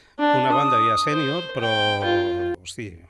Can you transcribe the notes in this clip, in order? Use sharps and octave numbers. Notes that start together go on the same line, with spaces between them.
D4
D#6
C5
G5
F4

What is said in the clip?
Una banda ja sènior, però, hosti,